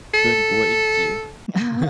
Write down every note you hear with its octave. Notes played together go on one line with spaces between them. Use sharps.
A4